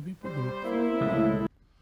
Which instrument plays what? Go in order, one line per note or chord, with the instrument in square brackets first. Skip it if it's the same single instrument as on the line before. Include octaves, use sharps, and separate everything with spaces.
[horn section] G3 C5
[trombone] A#3 [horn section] E4
[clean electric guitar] C#2 G#3 A3 [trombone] A2